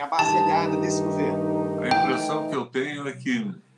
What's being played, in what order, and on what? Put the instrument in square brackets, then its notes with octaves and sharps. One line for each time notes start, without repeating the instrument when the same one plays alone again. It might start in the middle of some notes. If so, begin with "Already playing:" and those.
[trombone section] G2 D#3 A3 D#4 G4 [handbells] A5
[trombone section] A2 E3 A3 D#4 [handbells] G5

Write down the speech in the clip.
a base aliada desse governo? A impressão que eu tenho é que